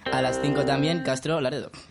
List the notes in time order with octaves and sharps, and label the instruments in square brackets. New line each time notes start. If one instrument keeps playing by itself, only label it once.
[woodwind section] C2 [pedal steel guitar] C4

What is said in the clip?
A las 5 también, Castro Laredo.